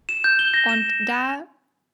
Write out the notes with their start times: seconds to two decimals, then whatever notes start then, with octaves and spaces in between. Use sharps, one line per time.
0.09 E7
0.24 G6
0.39 G7
0.54 A#6
0.69 E7